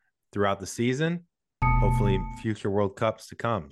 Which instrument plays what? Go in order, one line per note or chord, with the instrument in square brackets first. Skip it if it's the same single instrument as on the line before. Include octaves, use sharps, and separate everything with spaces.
[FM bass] D#1 [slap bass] B2 A3 [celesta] A5 D#6 C#7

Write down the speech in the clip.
throughout the season. Hopefully, future World Cups to come.